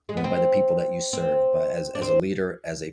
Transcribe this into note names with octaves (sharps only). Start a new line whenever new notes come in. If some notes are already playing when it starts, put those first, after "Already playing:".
G#3
B3
C4
C4
D4
C4